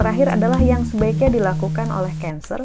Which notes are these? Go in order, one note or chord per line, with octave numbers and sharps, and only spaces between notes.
F3
D#2
D#3 F#3
D#3